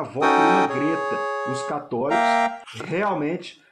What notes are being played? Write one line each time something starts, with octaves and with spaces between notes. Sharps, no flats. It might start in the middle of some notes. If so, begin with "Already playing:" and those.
C#4 D#4 F#4 A4 G5 D#6
G#4 C#5
A#3 E5 F5 G5 A#5